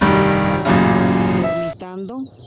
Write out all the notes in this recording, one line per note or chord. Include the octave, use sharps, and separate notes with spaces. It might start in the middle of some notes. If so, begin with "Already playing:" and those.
F1 G2 D#3 G3
A1 F#2 A#2 C#3
E5